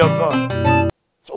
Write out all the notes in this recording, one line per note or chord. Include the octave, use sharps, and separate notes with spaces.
A2 C#3 E3 G3
B2 C4 C5
F#2 G3 A#3 E4
B2 C#4 E4 A5 D#6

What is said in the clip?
of uh, so